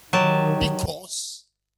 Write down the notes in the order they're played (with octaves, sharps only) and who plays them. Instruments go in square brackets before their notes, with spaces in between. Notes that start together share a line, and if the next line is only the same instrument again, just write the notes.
[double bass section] D#3 [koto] F#3 G4 A5